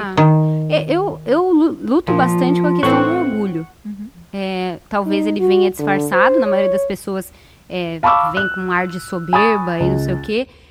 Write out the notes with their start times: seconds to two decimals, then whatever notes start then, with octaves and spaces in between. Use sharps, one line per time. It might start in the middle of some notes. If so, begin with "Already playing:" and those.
0.17 D#3
2.08 A#2 F3
2.83 A2 E3 C4 F#5 C#6
5.06 D#4
5.40 F#4
5.79 D3
6.13 C5
6.45 C#5
8.03 F5 A5 B5 C#6 D6 E6
8.37 F#6
9.33 G#5 B5 C#6 D#6 A6
9.80 C#2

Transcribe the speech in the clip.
Tá. É, Eu, eu lu- luto bastante com a questão do orgulho. Uhum. É, talvez ele venha disfarçado, na maioria das pessoas é, vem com um ar de soberba e não sei o quê.